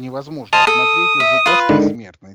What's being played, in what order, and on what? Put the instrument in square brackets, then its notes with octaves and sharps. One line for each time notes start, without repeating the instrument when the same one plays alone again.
[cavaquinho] C5 D#5 G#5 [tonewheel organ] A5 D#6 F6
[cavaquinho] A4 [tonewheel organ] D#6
[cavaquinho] E5
F4 B4
[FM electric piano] G#2 D3 D#3